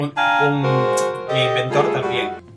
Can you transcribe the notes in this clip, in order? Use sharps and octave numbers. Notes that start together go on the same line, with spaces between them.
D4 F5 G5 G#5 A#5
G#3 F#4 A#4 C5
G4 A4 D#5
G3 A3 F4 G#4 A4
G3 F#4